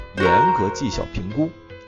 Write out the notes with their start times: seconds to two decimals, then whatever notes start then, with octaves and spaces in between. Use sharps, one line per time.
0.17 C5
0.20 F#4
0.23 A#4
0.25 A#5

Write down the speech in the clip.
严格绩效评估。